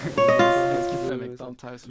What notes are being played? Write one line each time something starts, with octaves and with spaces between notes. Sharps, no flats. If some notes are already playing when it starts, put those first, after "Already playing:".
C#5
D#5
F4